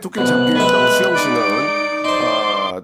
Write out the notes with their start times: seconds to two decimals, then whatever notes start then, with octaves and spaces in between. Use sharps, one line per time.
0.18 C2 B2 F#6
0.55 G3 G#3 B4 E5
1.15 D#4 D5 D7
2.05 D#4 C5 C6 D6